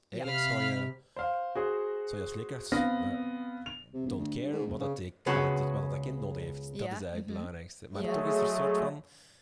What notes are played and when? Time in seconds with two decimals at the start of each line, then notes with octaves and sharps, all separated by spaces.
0.25 C3 F5 B5 F6
1.16 C5 F5
1.55 F#4 G#4 C5
2.72 B3 C4 F5 A#6
3.66 F7
3.94 C3
4.06 E1
4.18 D2
4.38 G2
4.53 G#2
4.67 F#1
4.80 C#3
5.26 C#2 G#3 B3 C#4 F#4 A5
7.93 F#3 G#3 A3